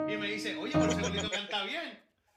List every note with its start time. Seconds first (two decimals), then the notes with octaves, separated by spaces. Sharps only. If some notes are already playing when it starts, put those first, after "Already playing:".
Already playing: D#4
0.74 F2 D#3 D#4